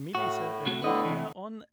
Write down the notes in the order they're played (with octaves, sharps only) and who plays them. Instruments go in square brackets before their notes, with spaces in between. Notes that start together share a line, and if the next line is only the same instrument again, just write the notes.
[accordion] A2 [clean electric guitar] F#4
[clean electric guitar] C3 A3 F#4
[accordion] A2 D3 [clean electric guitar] B3 D#5
[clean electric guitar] C3 E3